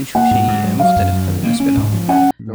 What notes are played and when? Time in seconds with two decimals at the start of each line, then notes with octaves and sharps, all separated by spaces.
0.15 A#3 F#5
0.31 G#2
0.48 G#2
0.64 F#3
0.79 F#3 F5
0.96 F#2
1.12 F#2
1.28 D#3
1.44 A#3
1.60 C#4
1.77 G#2
1.93 F3
2.08 C#4 F#5